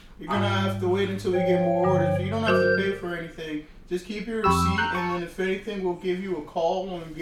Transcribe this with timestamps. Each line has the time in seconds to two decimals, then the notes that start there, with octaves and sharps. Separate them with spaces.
0.31 G#2 G3 D#6
1.34 F3 C#5 G5
1.84 G2 D3
2.47 F#3 F#4 A#4 C5 D6 G6
4.44 F2 G4 B5 C#6 E6
4.59 G5
4.78 G5 A#5 F#6 G6
4.95 A5 C#6